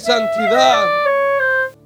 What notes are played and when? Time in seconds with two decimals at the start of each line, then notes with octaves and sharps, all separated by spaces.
0.06 E5
0.39 F5
0.47 E5
0.55 D#5
0.64 E5
0.73 D5
1.06 C#5
1.40 C5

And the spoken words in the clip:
santidad,